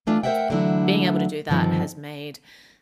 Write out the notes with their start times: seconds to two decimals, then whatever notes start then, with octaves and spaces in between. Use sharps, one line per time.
0.07 E3 A3 D4 F4
0.23 A#4 C5 D5 E5 F#5 G5
0.50 D3 E3 F#3 A3 D4 E4
1.49 G2 D3 D#3 F3 C4